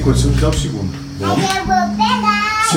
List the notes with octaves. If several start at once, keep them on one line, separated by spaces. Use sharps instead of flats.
B1
C#3
G#3